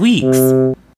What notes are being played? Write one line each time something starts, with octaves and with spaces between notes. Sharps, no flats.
C3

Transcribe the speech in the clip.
weeks.